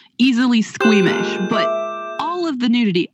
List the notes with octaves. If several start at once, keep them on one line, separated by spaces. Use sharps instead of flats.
G4 C5 F#6 G6 E7
G#3 A#3 F4
E5 D6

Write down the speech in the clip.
easily squeamish, but all of the nudity.